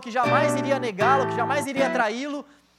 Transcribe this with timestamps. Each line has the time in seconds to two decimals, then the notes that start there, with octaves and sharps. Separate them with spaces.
0.23 B2 A3 D4 G4 D5
1.00 A2 E3 A3 G4
1.76 F#3 B3 E4 B4 E5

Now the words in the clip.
que jamais iria negá-lo, que jamais iria traí-lo,